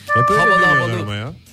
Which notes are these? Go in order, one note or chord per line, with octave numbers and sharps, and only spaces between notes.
D5